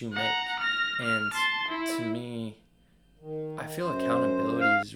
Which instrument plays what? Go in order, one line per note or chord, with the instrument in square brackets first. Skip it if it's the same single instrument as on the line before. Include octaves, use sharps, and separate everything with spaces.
[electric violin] F#5 A#5
F6 A#6
F6
A5 C6
E4
[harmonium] D#3
F#2 C5
[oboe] F5